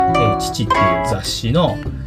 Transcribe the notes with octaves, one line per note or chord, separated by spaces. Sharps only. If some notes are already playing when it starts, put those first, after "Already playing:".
Already playing: C#4 F#4
D5
C5
C#4 E4 G#4 C#5